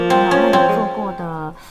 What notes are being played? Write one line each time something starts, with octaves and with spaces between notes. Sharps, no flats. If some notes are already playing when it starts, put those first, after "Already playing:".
Already playing: F3 A#3
C4
C#4
C4
G#3